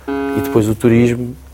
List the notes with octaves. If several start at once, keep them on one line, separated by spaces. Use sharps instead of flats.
C#3